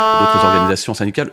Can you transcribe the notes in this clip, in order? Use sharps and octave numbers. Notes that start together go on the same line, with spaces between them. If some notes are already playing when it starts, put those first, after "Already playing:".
Already playing: A3